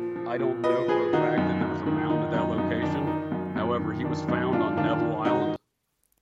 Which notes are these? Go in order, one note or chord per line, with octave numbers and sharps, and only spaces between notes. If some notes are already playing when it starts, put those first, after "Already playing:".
Already playing: A#2 F3
F3
A#2
A#2 B4 D#5
F3 G#4 B4
D#3 D#4 F#4
F#2
F#2
D#3
D#3 D#4
F#2 D#4
F#2 D#4
D#3 D4
D#3 D#4
F#2
F#2
D#3
D#3 D4
F#2 D#4
F#2 D4 F4
D#3 D4 F4
D#3
G#2 D#4 F#4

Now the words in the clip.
I don't know for a fact that there was a mound at that location. However, he was found on Neville Island,